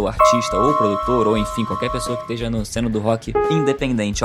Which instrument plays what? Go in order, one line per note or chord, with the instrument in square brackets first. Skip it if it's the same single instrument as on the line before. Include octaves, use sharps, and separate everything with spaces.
[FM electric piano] D#5 C6 C#6 E6
[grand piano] G#4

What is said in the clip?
ou artista ou produtor ou enfim qualquer pessoa que esteja no cena do rock independente